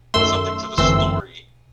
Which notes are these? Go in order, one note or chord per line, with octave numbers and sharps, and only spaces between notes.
F#2 D#3 A3 C6 E6
G1 F#2 E3 A3 C4 C6 E6